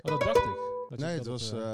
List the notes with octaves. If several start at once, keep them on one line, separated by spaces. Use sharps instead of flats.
B4
C#5
B4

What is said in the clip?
Maar dat dacht ik. Dat nee, dat het was,